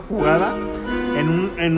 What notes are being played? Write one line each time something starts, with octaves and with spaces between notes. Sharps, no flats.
G#3 D#4 F#4 A#4
B3 F4 B4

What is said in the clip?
jugada en un, en